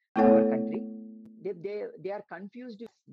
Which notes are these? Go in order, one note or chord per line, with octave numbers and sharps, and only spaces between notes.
A3 B3 E4 A4 C#5 F#5